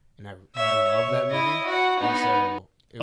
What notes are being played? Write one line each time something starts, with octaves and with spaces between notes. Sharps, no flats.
C#5 E5
C#5
E4 D#5
F#4 F#5
B3 D#4